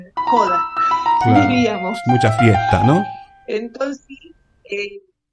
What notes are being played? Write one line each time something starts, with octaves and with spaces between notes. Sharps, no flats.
B5
A#5
B5
E6
E6
B5
A#5
F#5
F5
G5
E5
F5
G5
G#5
G5